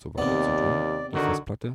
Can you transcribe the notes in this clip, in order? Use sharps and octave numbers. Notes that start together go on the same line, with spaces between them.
D#2 C3 B3 D5
D3 D#3 F#3